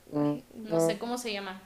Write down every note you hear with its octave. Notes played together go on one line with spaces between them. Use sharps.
D3
E3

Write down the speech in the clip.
ay, No sé cómo se llama.